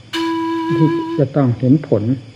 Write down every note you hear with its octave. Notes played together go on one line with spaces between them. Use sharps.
E4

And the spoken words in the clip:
ที่จะต้องเห็นผล